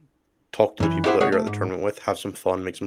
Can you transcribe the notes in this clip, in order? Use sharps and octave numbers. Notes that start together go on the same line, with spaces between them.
F#2 E3
E4 G4 G#4 C5 E5 F#5
C2 G#3 G#4 C#5 F#5
A3
G#2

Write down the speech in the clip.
talk to the people that you're at the tournament with, have some fun, make some